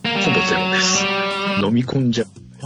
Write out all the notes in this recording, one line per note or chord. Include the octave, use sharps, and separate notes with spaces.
A#3
G3
F#3
G3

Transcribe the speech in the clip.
ほぼゼロです。飲み込んじゃう。